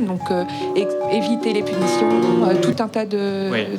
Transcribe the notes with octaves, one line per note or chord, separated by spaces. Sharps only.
G#5
D4
F#4
D5
G#5
D4
F#4
D5
F4
B3 D#4 G#5
D4
F#3
F3 F#4
D5
D#3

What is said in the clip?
Donc éviter les punitions, tout un tas de Oui.